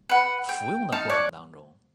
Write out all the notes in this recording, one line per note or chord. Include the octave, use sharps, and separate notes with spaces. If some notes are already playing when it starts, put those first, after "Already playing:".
B4 F#5
G5
D#4 A5 F6
C#5 D5 F#6